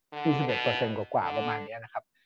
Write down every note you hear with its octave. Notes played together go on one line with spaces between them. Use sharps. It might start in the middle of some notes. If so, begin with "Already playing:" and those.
D3
B2
D3